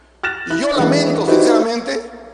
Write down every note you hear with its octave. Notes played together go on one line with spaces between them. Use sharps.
F6 F#6 A6 A#6 E7
E4 F#6
E3 G#3 C#4 D4 E4 B4
D#4 E4 F#4 G4 B4 C5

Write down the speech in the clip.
Y yo lamento, sinceramente,